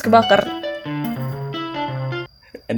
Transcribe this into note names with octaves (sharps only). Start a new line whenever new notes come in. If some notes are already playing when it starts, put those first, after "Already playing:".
G#2
F#5
E4
D5
D3
A#3
C3
C#3
E4
D4
C3
F4